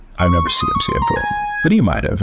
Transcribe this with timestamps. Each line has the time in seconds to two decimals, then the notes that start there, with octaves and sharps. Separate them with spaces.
0.19 C#6
0.33 C#6
0.47 C6
0.61 D#6
0.75 C#6
0.89 C6
1.02 A#5
1.16 G#5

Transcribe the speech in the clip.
I've never seen him say it blatantly, but he might have.